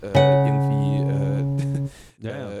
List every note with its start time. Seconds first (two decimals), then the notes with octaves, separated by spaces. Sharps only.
0.15 C#3 F#5